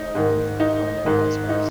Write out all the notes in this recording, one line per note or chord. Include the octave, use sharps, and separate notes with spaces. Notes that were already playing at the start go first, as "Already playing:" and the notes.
Already playing: D#4
G#2 D#3
D#4
G#2 D#3
D#4